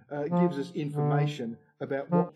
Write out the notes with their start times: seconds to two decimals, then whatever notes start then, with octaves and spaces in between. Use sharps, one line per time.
0.29 F3
0.89 D3
2.12 F3